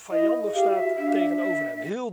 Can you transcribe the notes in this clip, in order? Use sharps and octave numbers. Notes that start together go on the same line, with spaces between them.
E4 D#5
G#4
G4 F5
F#4
E5
D4 E5
F5
E5
E5